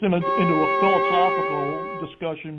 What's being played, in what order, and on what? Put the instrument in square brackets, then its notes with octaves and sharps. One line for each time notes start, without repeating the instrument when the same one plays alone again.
[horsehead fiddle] G4 C#5